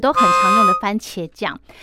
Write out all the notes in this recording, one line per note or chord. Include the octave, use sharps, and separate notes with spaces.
C5 D#6